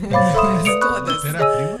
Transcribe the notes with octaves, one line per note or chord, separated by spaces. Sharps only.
C5 C#5 F5 B5 D6 A6
A4 E5 B5 C6 D#6 E7
B4 D5 D#6 C#7 D7 F7
B5 C#6 D#6 F#6
E6 G7
G#4 C#5 D#5 G#5 E6 D#7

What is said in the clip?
Conhece todas. Matéria-prima.